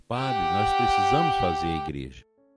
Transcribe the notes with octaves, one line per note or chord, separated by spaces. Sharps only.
G4 F#5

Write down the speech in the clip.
Padre, nós precisamos fazer a igreja.